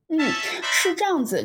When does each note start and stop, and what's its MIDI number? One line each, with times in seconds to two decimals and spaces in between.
0.19 0.50 61
0.19 0.50 76
0.19 0.50 81
0.63 0.88 62
0.63 0.88 63
0.63 0.88 72
0.63 0.88 74
0.63 0.88 76
0.63 0.88 83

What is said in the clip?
嗯，是这样子。